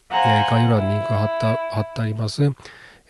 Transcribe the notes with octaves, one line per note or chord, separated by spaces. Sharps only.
C5 F5 F#5 G#5 A#5
E4